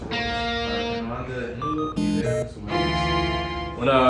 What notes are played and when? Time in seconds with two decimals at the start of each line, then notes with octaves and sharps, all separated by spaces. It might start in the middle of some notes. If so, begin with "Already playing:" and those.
0.13 A#3
1.62 D6
1.78 D#6
1.96 E3 G#3 D4
2.23 B2 A4 D#5
2.68 D2 E3 F4 C6